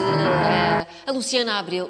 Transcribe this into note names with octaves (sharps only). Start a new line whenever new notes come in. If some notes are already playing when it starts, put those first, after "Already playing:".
Already playing: E1 E4
D#3
D#2
G#3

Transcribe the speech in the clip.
eh, a Luciana Abreu.